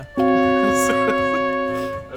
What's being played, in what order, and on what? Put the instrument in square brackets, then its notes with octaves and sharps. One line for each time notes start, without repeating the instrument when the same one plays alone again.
[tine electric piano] C4 F#4 F5 [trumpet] C#5